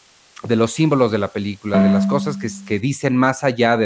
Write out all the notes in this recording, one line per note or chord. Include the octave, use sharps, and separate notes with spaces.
G3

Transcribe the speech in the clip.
de los símbolos de la película, de las cosas que, que dicen más allá de